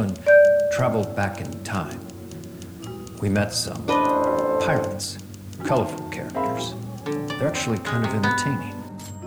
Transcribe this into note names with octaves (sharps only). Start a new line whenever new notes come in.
D5 G6
A1 D4 A4 B4 C5 D#5
D#3 A5
C4 G#4 A#4 E5 F5 B5
D3
D5
C4
G#3
C3
B3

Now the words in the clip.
and traveled back in time. We met some pirates, colorful characters. They're actually kind of entertaining.